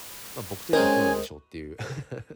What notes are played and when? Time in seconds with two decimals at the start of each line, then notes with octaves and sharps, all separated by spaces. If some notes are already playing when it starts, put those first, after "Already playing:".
0.73 G#3 C4 C#4 D#4 A#4 G#5